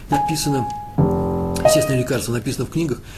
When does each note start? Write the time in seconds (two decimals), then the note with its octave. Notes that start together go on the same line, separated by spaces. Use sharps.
0.12 G#5
0.98 F1
1.65 D#5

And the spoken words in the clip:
Написано Естественно, лекарство написано в книгах,